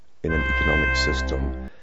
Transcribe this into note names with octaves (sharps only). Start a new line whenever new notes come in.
C2 C5